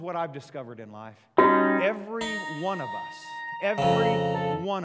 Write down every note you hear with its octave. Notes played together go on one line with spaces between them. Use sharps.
G3 C#4 D#4 F#4
D#4 A#5
F2 C#3
A4